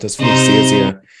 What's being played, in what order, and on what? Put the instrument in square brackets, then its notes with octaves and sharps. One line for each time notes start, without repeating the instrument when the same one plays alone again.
[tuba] C3 [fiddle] D#4 C5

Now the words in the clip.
Das finde ich sehr, sehr